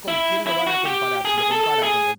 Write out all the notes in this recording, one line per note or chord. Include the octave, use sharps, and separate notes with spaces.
E4
E4
F#4
G4
G#4
G#4
A4
A4
G#4